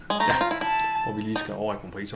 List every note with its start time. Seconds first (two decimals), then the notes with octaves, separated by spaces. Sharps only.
0.10 G#3
0.20 A3 A#5
0.30 C4
0.41 F4
0.51 E4
0.61 E4 A5
1.36 D#4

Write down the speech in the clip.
ja, hvor vi lige skal overrække nogle priser.